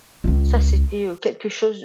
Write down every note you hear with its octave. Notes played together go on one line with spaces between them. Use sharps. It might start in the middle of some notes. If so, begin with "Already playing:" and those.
C#2 F4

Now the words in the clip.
Ça, c'était euh, quelque chose.